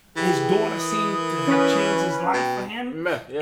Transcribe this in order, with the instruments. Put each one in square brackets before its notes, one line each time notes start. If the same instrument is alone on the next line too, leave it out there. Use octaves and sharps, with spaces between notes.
[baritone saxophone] E3 [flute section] G4 G#4 G5
[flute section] A#4 D#6
[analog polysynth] C#4 B4
[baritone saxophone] B2 [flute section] G5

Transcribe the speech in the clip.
His daughter seemed to have changed his life for him Yeah, yeah.